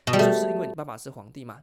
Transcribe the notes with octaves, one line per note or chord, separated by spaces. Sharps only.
B2
G3
A3